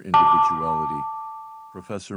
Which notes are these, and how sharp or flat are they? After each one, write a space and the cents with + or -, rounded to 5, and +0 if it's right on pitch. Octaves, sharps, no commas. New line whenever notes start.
A5 +10 D6 +0